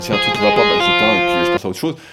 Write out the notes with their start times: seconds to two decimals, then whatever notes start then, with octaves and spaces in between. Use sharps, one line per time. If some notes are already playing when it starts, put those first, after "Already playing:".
Already playing: F3
0.14 G#4
0.35 G#3 G#4
0.57 G#4
0.80 F3 F4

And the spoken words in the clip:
Si un truc va pas, bah, j'éteins et puis je passe à autre chose.